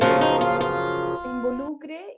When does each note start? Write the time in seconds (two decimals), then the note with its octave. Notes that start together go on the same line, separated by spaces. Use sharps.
0.01 F#2 C#3 F3 F4
0.21 D#4
0.41 F4
0.61 F4